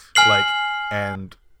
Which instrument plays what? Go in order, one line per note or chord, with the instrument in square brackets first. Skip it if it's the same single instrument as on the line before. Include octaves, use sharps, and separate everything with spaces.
[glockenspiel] G#5 F6 C7 F#7